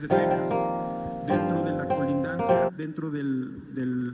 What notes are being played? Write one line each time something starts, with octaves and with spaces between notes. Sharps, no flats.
C3 D#3 F3 G3 F4
C4
A#3
G2 F3 C4
C4
A#3
C3 F3 C4